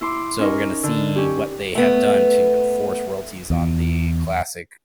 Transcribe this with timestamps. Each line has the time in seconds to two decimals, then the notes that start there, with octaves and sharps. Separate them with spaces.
0.01 E4 C6 D6
0.39 C#4 D#4 A#4
0.83 D3
1.16 C#4 G4
1.75 A3 B3
3.50 E2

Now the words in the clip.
So we're going to see what they have done to enforce royalties on the classic